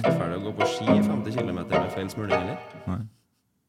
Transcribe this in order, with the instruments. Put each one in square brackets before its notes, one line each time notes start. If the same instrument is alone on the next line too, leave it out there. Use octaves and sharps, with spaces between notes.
[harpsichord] C3 E3 A#3 D5 E5
E4 F#4 A#4 B4 F5
F2 G#2 F#3 C4
A#2
D#2 F#3 A4 D#5 F5 A#5
G4 A#4 D#5 F#5 G#5 A5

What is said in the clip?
rettferdig å gå på ski i 50 km med feil smuling, heller. Nei.